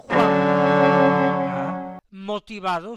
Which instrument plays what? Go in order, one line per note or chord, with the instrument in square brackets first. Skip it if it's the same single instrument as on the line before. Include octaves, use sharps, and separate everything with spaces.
[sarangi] D3 [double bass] F#3 C#4